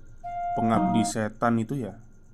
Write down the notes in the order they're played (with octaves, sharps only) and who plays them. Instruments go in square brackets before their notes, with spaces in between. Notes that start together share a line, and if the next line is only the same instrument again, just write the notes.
[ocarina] F5
[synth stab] F#3 D#4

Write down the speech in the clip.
Pengabdi Setan itu ya